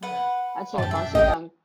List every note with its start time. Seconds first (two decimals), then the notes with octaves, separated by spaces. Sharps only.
0.03 B4 F#5
0.78 F#2 G4 A5
0.91 D4 E5
1.15 A1 G4 A#4 D#5 G5